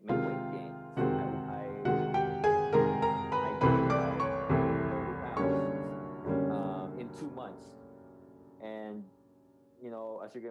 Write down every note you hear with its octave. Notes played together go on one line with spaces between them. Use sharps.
C3 D#3 G#3 C4 F4 F5
C3 D#3 G#3 C4 F#4 F#5
C3 D#3 G#3 F#4 F#5
G4 G5
G#4 G#5
C3 D#3 G#3 A#4 A#5
A#4 A#5
B4 B5
C2 C3 E3 A3 C4 B4 B5
D5 D6
C#5 C#6
C2 C3 E3 A3 C4
F#2 D3 G3 A#3 C#4 C#5 C#6
F#2 D3 G3 A#3 C#4